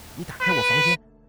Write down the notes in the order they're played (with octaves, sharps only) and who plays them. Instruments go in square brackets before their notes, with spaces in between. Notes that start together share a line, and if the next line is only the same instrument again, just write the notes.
[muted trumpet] B4